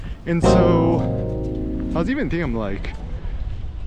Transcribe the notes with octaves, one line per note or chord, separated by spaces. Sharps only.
A1 C3 F#3 A#3 C4 D#4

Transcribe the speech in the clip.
And so I was even thinking, like,